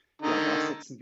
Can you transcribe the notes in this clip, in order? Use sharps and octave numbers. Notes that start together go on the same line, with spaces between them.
D3 D#3 D#4